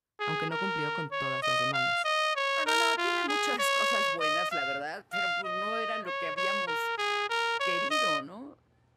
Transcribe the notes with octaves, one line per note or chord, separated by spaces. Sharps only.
G#4
A#4
C#5
D#5
F5
D#5
C#5
A#4
F4
G#4
C#5
D#5
F5
F5
D#5
C#5
C#5
A#4
G#4
A#4
C#5
D#5